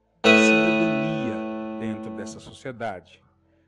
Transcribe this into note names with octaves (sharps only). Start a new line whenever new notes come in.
A2 A3 A4 B4 E5 D#6